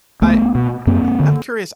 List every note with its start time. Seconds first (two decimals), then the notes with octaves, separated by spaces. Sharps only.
0.22 C#2 A3 B3
0.55 B2
0.87 F#2 A#3 C4
1.20 D3